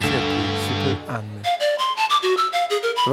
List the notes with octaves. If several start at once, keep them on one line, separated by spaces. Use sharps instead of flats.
D2 G2 E7
F5
D5
C6
A5
D6
F#4
E6
F5
G#4
A#4
B5